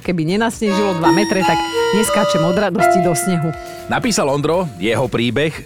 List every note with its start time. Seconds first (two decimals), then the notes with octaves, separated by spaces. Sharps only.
0.66 D#4 C#5
1.04 E4 A#6
1.41 G#5 B5 F6
1.73 A#4
2.08 D5 D#6
2.79 F4 E5 F5